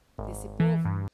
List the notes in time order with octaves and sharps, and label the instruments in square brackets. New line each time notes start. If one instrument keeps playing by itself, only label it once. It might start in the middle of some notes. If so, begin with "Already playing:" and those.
[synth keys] G#1
E3
G2